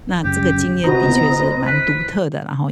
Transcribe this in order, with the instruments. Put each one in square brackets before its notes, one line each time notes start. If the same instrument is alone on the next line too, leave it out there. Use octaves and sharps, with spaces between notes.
[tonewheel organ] F#2 C#3 [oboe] G4
[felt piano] C3 F#4 [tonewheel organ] C4 B4 D#5 [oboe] A#5
[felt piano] B3 E4
E4 C5
[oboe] B4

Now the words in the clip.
那这个经验的确是蛮独特的，然后